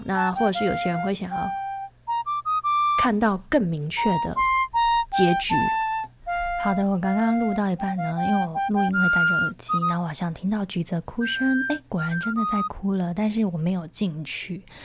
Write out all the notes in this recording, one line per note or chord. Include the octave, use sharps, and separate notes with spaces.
A5
G5
F5
G5
A#5
D6
D#6
D6
A#5
C6
A#5
G5
A5
F5
F5
G5
F5
G5
G5
G5
F6
D#6
D#6
G6
F6
G6
F6
D#6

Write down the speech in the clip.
那或者是有些人会想要看到更明确的结局。好的，我刚刚录到一半呢，因为我录音会戴着耳机，那我好像听到橘子哭声，哎，果然真的在哭了，但是我没有进去，